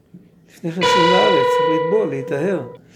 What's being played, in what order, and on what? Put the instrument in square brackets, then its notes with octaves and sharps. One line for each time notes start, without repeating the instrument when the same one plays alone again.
[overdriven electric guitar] A#4 B4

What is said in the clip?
לפני נכנסים לארץ, צריך לטבול, להיטהר.